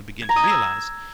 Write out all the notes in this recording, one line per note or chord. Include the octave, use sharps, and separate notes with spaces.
G#6
A#5
D#6
G#6
E6